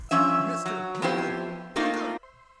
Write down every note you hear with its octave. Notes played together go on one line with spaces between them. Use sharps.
G2 F3 C#4 E5
F#3
F2 B3 E4 G4 C5
A3 A#3 C4 D#4 F4